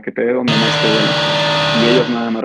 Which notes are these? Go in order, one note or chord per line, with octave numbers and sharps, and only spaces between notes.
D#3 D4